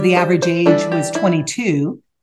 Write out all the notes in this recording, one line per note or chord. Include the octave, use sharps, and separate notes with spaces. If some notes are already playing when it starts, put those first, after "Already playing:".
Already playing: G3
C5
C5
E3 G3 D4 A4
G4
E4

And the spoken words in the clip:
the average age was 22.